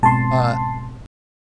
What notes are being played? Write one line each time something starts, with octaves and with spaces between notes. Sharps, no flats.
G#2 B2 C4 A5 C6